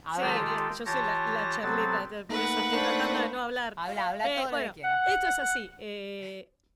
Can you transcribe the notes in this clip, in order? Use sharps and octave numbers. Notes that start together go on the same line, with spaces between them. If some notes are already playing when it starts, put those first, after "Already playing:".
D#3 G#3 F4 G4 A4
E3 F4 G4 C#5 A5 A#6
C3 F#3 B3 C4 A4 A6
A3 A#3 D#4 B4 F#5
D4 C5 C#6
F5
F#5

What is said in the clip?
A sí, ver. yo soy la, la charleta, por eso estoy tratando de no hablar. Habla, habla todo lo bueno, quieras. Esto es así. eh,